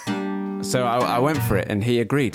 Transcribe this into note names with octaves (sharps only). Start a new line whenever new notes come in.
G3 A#3 D4
F3 C#4
F#2 A#2 B3